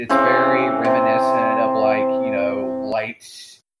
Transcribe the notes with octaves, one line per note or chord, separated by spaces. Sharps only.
C#3 E3 C4 D6
C3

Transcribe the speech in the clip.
It's very reminiscent of like you know late